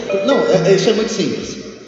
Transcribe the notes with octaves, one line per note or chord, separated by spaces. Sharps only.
D5
A#4
E3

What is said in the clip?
Não, é, é, isso é muito simples.